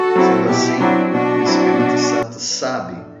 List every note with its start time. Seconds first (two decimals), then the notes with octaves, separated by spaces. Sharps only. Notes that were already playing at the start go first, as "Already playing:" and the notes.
Already playing: F#4 A4
0.16 F#3 C4 E4
0.48 B2 E4 G4
0.80 F#3 C4 D4 E4 F#4
1.13 B2 D4 F#4
1.46 F#3 C4 E4
1.78 B2